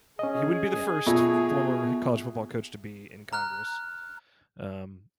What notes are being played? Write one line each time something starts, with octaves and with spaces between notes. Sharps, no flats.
C#4 G#4 D#5
B2 F4 A4 D5 E5 C#6
A#5 F6 F#6